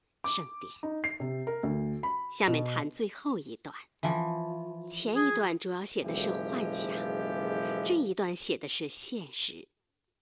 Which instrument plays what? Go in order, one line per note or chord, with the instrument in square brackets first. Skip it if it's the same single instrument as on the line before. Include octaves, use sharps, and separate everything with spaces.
[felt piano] D6
D#4
C7
C3
A#4
D2
B5
B2
[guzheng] E3 F3
[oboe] G#4
[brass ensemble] F#1 B1 E3 F3 G#3 G4